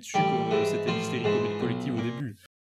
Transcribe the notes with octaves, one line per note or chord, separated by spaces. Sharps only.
A1 G3 G4
G#2 E3
A1 F3 F4
G#2 E3
B1
A#2